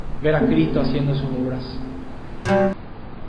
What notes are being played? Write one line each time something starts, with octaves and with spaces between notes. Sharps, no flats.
D#2 C3 A3
B2 G3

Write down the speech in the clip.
ver a Cristo haciendo sus obras.